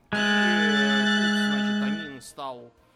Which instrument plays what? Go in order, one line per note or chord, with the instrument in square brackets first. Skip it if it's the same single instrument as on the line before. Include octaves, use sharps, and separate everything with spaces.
[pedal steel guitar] G#3 [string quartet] E5 F#6 A6